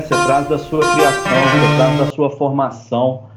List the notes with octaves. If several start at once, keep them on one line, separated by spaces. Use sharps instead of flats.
F4
F4
G4
G3
F3
C3
D3